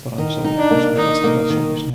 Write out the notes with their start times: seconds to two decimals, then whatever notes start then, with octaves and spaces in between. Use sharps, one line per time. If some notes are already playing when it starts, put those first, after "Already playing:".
0.18 D#3
0.44 D#4
0.58 D4
0.71 A#3
0.97 D#3 D#4
1.24 A#3
1.50 D#3